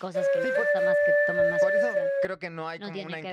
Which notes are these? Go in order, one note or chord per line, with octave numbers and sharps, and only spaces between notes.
D5
C#5
C5
D5
D5
C#5